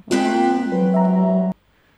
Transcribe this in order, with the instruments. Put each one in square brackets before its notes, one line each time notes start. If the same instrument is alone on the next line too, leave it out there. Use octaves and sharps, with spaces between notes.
[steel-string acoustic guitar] G#2 C4 G5 [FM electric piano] F4 F#6 B6
[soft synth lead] F#3 [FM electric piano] B4
[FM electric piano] E5 A#5